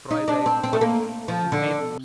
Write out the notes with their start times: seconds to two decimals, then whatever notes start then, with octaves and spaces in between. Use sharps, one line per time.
0.11 D#4
0.28 D4
0.46 C4
0.64 C4
0.73 A3
0.81 A#3
1.28 F3
1.52 D3